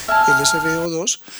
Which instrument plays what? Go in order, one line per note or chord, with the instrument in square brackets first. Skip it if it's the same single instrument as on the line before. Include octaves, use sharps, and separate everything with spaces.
[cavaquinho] E5 G#5 A5 [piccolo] F6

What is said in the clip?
el SVO2,